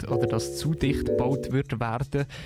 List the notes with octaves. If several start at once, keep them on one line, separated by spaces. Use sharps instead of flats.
F4 G#4 B4 C#5 F#5
B3 D4 F#4 G#4
A#3 F#4 G#4 A4 B4 D5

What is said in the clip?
oder dass zu dicht gebaut wird werden?